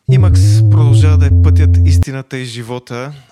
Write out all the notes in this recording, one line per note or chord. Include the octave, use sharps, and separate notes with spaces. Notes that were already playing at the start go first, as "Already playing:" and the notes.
C3
G2
F2
F#2
G#2
A2
G#2
A#2
A2
F#2
F2
F2